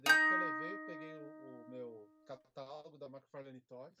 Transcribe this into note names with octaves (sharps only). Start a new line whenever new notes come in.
D#4 G6